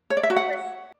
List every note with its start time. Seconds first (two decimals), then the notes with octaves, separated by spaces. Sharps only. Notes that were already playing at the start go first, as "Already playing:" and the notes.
0.10 C#5
0.17 D5
0.23 E5
0.30 F#4
0.36 F#5